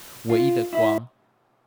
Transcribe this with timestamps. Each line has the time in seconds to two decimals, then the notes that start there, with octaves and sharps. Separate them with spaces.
0.30 F4
0.73 E4